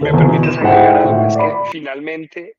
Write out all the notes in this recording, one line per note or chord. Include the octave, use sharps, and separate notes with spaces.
D#2 A4
E2 B2
E7
G#2 G#3 E4 A4 F#5 G5
A2
D5 B5